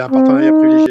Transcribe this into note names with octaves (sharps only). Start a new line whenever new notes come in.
C4
D#4